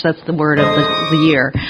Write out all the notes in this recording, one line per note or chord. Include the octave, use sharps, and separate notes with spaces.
E2 D3 C5 D#5 D#6 G#6
C#6 D6